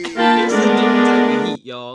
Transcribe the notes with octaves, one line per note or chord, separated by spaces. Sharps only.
A#3 F4 A#4 G5 A5 B5
G#3 A3 B3 D4 A#4 D5